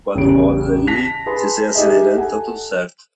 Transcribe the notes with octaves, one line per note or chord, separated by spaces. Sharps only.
A1 E2 C#3 G3 D7
A5 A#6 B6 F7
G#4 B4 A5 C6
D#4 G4 G#4 D#5 E5
A4 F#5 G#5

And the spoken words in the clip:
quatro rodas aí, você saia acelerando e tá tudo certo.